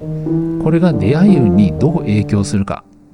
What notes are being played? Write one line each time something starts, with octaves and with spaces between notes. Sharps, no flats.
D#3
E3
D3
D#3
F3
D#3
D3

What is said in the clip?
これが出会い運にどう影響するか。